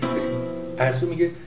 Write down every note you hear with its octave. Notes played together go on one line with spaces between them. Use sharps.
B2 F3 C4 E4